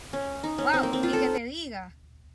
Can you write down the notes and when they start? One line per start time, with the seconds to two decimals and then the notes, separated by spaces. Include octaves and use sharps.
0.13 C#4
0.43 D#4
0.58 C#4
0.73 C4
0.83 A#3
0.93 C4
1.03 F4
1.13 A4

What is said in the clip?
Wow, y que te diga